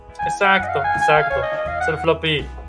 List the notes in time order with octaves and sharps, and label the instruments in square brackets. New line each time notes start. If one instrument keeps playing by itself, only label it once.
[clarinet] G#5
F#5
D#5
F5
G#5
G#5
F5
C#5
D#5
D#5
F5
F#5